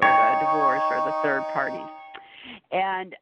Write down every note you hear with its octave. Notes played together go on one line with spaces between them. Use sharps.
D#4 C#5 G5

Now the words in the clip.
or the divorce or the third parties. And